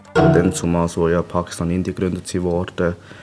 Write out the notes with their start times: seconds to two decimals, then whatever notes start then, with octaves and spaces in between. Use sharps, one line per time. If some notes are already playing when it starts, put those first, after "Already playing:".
0.16 D3 E3 F#4 A#4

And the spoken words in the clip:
Dann zumal so ja Pakistan Indien gegründet wurde,